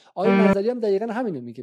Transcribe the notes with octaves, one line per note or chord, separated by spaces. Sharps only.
G3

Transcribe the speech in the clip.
آقای نظری هم دقیقا همینو میگه.